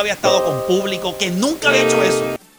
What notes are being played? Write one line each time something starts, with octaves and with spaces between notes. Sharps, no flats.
G4 C5 D#5
C3 A#3 D#4 A4